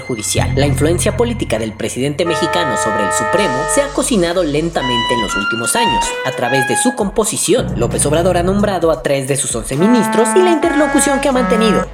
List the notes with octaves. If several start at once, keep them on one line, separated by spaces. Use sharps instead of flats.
F1 C3
A4 D#5
B5
F6
A#5
B4
G#5
B1 D3 F#3 B3
A3
C#4
F#3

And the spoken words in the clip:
Judicial. La influencia política del presidente mexicano sobre el Supremo se ha cocinado lentamente en los últimos años. A través de su composición, López Obrador ha nombrado a tres de sus once ministros y la interlocución que ha mantenido,